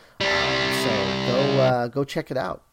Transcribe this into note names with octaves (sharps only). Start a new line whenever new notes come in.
C2 G3